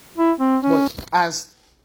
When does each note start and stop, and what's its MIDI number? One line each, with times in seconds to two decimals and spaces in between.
0.18 0.32 64
0.40 0.57 60
0.63 0.86 61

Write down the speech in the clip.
But as